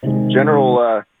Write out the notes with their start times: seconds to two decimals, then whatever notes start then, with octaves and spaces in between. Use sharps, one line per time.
0.03 C3 D#3 G#3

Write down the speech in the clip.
general, uh,